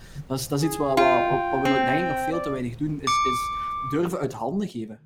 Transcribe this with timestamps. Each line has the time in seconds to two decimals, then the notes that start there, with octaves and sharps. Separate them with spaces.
0.61 G#4
0.97 F4 G5
1.65 C4
2.32 D5
3.07 D6 C#7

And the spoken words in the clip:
Dat is, dat is iets wat, wat, wat we nog, denk ik nog veel te weinig doen, is, is durven uit handen geven.